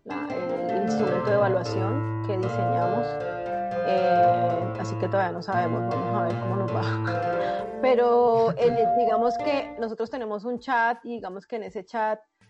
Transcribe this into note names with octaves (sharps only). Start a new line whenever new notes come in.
D4
C4
A#3
A3
D3
D3
C3
A#2
A2
A#2
D3
F3
G3
F3
F3
A2
A#2
A2
A2
A#2
A#2
A#2
A2
F3
E3
F3
G3
A3
A#3
D4